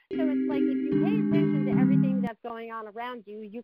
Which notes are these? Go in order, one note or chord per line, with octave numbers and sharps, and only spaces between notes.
C4 D#4 G4
C4 D#4 G4
D#3 G#3 D4 G4
D#3 G#3 D4 G4
D#3 G3 C4